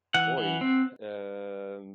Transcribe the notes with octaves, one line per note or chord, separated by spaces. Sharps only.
E3 F#5
E3
C4